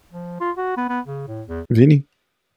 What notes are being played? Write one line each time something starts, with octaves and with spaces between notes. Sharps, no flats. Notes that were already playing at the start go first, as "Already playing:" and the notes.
F3
F4
F#4
B3
B3
C#3
A2
E2